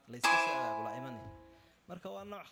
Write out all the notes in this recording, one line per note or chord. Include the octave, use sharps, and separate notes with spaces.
E4 C5 G#5 D6